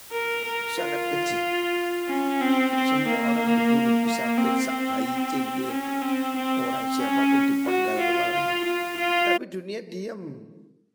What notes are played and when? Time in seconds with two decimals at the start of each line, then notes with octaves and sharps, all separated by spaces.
0.12 A#4
0.44 A#4
0.77 F4
2.09 C#4
2.41 C4
2.75 C4
3.08 A#3
4.05 A#3
4.38 C4
4.71 C4
5.69 C#4
6.02 C4
6.36 C4
6.67 C4
7.00 C#4
7.66 F#4
7.99 F4
8.32 F4
8.65 F4
8.97 F4